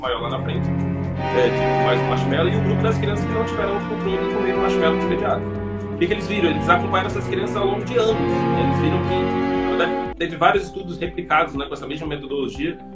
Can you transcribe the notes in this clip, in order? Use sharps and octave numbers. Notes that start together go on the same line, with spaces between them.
F#2 C#3 F3
C#3 F#3 B3 D#4 G4
F#2 C#3 F#3
F3 A#3 D4
F#3 B3 E4 G4 B4
G2 E3 G#3
G2 E3 G3 A#3 C#4
B2 F#3 A#3
F#2 C#3 F3 A#3 C#4
F#3 A#3 C#4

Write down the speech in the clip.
maior lá na frente, é, de, de, mais um marshmallow, e o grupo das crianças que não tiveram autocontrole e comeram marshmallow de imediato que, que eles viram? Eles acompanharam essas crianças ao longo de anos. Né? Eles viram que, na verdade, teve vários estudos replicados né, com essa mesma metodologia,